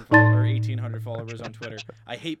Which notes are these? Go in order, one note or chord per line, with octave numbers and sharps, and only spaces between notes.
A2 D#4 D5 A5 C6 A6